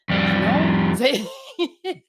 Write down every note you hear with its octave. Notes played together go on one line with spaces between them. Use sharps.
F2 G3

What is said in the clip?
Mais non, c'est